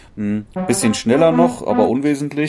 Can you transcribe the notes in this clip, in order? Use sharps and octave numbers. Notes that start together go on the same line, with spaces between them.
F#3
G3
C4
C4
B3
B3